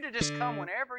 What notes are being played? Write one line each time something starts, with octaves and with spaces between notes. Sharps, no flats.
D3